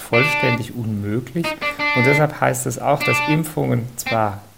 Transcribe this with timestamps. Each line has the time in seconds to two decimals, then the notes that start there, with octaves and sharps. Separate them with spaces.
0.14 D4
1.44 D#4
1.62 D4
1.79 D4
3.01 D4
4.07 C4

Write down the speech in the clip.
vollständig unmöglich. Und deshalb heißt es auch, dass Impfungen zwar